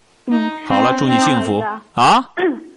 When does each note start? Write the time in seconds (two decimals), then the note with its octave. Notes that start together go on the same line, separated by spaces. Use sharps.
0.31 D#4
0.70 C4
1.09 C4